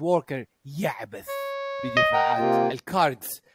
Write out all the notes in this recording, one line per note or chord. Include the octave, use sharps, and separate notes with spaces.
C#5
D#5
A#4 F#5 G5 A#5
C3 A#3 F4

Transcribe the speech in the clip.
ووركر يعبث بدفاعات الكاردز